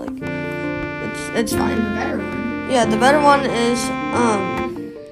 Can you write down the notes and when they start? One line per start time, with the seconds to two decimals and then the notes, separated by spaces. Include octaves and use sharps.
0.21 F2 D3 F3 D4
1.51 F1 F2 F3 F4
2.17 D4
2.82 D2 D3 F3 A3 C4
3.47 C4
4.13 A1 A2 F3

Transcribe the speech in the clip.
like, it's it's And the fine. better one, Yeah, the better one is um,